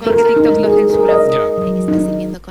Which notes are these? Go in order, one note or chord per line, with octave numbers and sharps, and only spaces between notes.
A#4
D#4
G#3
G#4
A#4
D#5
F#3
D#4